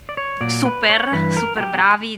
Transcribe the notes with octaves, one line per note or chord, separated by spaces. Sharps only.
D5
C#5
A#2 F#3 D5
B4
C#5
G2 E3 B4
A#4
F#4
G4